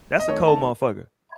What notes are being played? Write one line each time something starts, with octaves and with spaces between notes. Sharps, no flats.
D#5
D#3 A3 C#5
A5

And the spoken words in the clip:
That's a cold motherfucker.